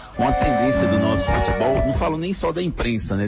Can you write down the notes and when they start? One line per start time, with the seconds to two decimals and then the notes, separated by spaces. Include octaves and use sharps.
0.19 C4 D5 F#5
0.75 F#2 A2 F#3 C#4
1.27 F#4 A#4 G#5
1.59 G2 E5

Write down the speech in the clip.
uma tendência do nosso futebol. Não falo nem só da imprensa, né?